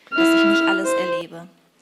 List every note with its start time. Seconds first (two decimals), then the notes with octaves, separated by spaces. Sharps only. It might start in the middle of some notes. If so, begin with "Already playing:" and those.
0.13 E4 F6
0.85 C5